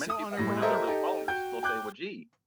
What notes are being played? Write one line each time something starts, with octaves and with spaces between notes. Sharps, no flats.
D#6
A2 G3 A#6
G4 A4 A#4 C5 D#5 E5
D#4 G4 A4
F#4 G5 G6
G5 D6 F#6 G6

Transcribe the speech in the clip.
So on Iran, now they're really following this. They'll say, "Well, gee,